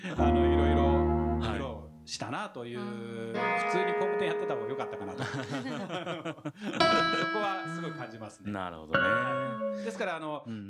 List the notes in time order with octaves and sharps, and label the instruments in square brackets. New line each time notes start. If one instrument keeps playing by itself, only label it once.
[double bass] D#2 [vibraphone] B3 F4 F5
[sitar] G#3 A#3 B3
[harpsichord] E4
[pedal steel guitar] C#5 F6 F#6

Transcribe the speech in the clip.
あのいろいろ苦労したなという、普通に工務店やってた方が良かったかなと。そこはすごい感じますね。なるほどね、ですからあの、んうん。